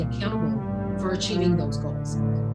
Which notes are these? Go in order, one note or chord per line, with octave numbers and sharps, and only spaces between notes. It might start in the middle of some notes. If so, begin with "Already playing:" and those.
Already playing: C2 A#2
A3
A1 G2 G3
A1 A2 F3
D3
A1 A2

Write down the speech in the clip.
accountable for achieving those goals.